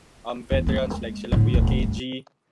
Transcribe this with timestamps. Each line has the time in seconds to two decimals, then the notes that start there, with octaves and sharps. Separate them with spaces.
0.52 E2
0.67 G#3 A#3
1.32 A2 D3
1.54 E1 D2
1.79 G2